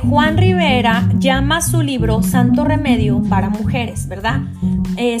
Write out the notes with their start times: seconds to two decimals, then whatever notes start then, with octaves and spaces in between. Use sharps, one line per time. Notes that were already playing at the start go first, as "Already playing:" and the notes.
0.03 G#1 B3
0.17 B3
0.25 G#3
0.35 G#2 E3
0.47 F#3
0.68 G#1 G#3
0.91 F#3
1.01 G#2
1.13 F#3
1.34 B1
1.67 B2
1.99 B1 E3
2.16 F#3
2.33 B2 F#3
2.49 B3
2.65 G#1 C#4
2.87 B3
2.98 F#2 C#3
3.08 B3
3.18 G#3
3.28 G#1 F#3
3.38 G#3
3.64 F#2 C#3
3.96 F#1
4.29 F#2 C#3
4.62 F#1 F#3
4.78 F#3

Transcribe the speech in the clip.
Juan Rivera llama su libro Santo Remedio para mujeres, ¿verdad? Eh,